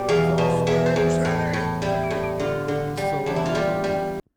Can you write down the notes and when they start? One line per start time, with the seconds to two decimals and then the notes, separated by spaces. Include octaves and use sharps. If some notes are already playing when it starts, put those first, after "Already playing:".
Already playing: B2 G3 D5
0.09 E2 F5
0.38 B2
0.67 E2 E5
0.86 C5
0.96 E2
1.25 A2
1.53 A2
1.82 G3 E4
2.10 A2
2.39 D3 F4
2.68 D3
2.97 G3
3.26 E2 D4
3.36 E4
3.46 F4
3.55 G3 G4
3.84 G3